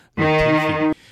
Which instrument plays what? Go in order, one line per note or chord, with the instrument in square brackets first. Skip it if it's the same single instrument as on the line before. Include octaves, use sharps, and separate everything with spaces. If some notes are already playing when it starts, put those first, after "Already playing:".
[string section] D#3